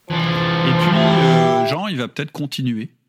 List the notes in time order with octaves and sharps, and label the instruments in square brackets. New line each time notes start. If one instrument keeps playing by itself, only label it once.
[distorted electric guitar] E3 D4 [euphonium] F3
[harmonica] E4 G4